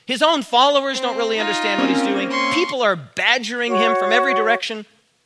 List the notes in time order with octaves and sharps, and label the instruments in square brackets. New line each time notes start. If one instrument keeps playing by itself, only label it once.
[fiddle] C4
D#4 F4
[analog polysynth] A#3 C4 C#4
[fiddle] C6 C#6
[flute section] F#4 C#5